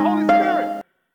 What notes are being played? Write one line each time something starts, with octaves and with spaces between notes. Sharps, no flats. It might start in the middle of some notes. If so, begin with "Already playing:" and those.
Already playing: G#3 D#4
F5